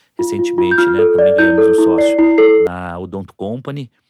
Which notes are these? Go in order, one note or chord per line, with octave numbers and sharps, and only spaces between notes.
F4
F4
F4
G6
F4 F6
A4
D5
E4 G6
A4
E4
D5 C7
E4 C7
A4 C7